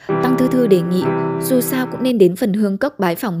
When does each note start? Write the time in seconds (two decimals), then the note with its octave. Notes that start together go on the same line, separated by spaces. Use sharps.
0.09 C3 E3 G3
1.02 C3 E3 G3